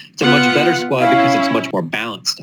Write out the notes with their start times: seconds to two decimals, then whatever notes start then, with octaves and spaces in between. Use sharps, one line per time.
0.22 B3 F4 F#5
1.00 C#4 E4 F5